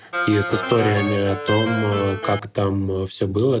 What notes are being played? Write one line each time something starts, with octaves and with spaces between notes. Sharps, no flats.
F3
F3
F#2
C4
B2
C#5
D3
C5
A#3
A3
E3